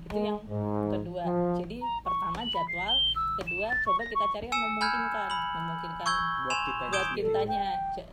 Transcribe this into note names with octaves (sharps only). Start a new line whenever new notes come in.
G#3
G#2
F3
A#5
C#6
F#7
B5
C7
G7
E6
E7
A6
C#6
A#6
C#6
G#5 E6 C#7 E7
G#5 B5 F6 G6 G#6
B5 F#7
C#6 E6 G6 G#6 G7
G#5 C6 E7 F7
D#6 G6 G#6 D7 E7 G7
A4
G5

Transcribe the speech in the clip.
itu yang kedua jadi pertama jadwal kedua coba kita cari yang memungkinkan memungkinkan buat kita buat kitanya. Ja-